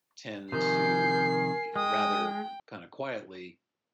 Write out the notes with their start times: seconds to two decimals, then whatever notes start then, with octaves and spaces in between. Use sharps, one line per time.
0.52 C3 D#3 F3 A#4 G#5 G6 C7
1.76 G#3 G5 D#6